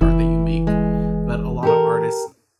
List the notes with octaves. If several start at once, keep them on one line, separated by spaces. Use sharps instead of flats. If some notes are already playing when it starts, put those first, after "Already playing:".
F#1 E3 E4
G#3
G4 A4 A#4